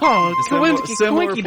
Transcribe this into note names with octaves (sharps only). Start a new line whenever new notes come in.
C6